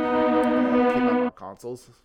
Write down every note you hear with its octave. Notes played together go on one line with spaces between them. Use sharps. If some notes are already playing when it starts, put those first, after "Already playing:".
Already playing: B3 D#4
B3